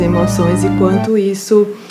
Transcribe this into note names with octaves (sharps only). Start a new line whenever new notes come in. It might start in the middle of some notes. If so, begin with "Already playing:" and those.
Already playing: A#1 A2 G3 D4
D#5
D#5
F5
A2 A3 G5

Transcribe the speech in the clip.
emoções e quanto isso